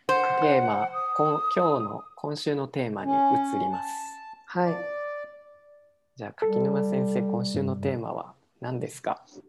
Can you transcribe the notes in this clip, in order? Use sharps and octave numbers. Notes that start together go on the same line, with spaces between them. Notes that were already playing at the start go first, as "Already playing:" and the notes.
C5 F#5
D#6
C#4
A5
D5
G3 A4
G2